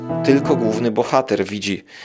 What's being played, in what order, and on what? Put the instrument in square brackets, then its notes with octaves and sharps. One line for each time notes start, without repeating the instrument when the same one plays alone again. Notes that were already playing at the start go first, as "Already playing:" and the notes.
Already playing: [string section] B2 B3 E4 A4
[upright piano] E3
D3
E3
F3